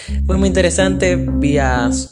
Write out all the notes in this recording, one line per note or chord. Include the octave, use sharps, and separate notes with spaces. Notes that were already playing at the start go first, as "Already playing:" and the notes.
C#2
D#2 C4
D#2
C2 C#4
C2 C4
C#2 C4
C#2
C#2 C4